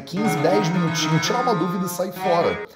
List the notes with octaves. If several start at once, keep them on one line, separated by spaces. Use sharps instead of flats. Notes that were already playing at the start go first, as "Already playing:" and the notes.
D3
C#3
D3
D#3
E3
F3
E3
D#3
E3
F3
F#3
G3
G#3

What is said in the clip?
15, 10 minutinhos, tirar uma dúvida e sair fora.